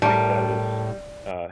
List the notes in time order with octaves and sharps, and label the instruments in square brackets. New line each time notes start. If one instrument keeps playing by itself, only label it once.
[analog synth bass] A2 [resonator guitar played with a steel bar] G3 [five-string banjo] A3 A#4